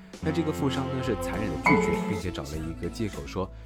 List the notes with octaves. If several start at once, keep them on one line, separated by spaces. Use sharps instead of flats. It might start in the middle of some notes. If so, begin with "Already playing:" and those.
F2 C4
F3 F#3 A3 G#4 A4 B5 C7 C#7